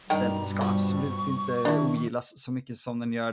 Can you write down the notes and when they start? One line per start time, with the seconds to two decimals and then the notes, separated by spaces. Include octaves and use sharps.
0.10 G2 B2 D#3 G3 D4 G5 A#5
0.61 F3 C#6
1.65 D#3 D4 E4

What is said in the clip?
den ska absolut inte ogillas så mycket som den gör.